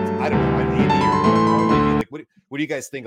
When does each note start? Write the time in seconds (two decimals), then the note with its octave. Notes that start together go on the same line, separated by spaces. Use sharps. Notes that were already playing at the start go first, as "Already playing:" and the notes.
Already playing: G2 F#3 A3 A5
0.32 D2 C3 E3 G3
0.79 G2 D3 F#3
0.90 A5
1.01 B5
1.12 C6
1.24 A2 E3 A3 C6
1.35 C6
1.47 B5
1.59 C6
1.69 D2 D3 A3 C6